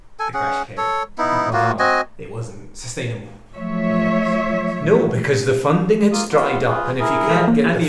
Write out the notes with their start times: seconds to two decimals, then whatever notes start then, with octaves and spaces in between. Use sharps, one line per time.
0.19 A4 G#5
0.34 C#4 G#4 F#5
0.77 A4 C#5
1.18 B3 D#4 E4
1.53 A#3 F4 F#4
1.79 C4 F#4 D#5 G#5
3.53 F3 F#3 A3 C#5 E5
6.12 A#3 F4 D#6
6.31 B3 F4
6.68 F4 G#4 B4
7.00 E4 G#4 A#4
7.48 A#3